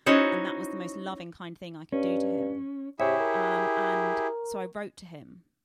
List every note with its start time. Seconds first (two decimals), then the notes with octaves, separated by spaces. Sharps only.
0.06 C#4 D#4 E4 F#4 C5 C#5
1.92 G2 C#4
3.00 C3 E4 G4 G#4 C#5 E5
3.20 A#4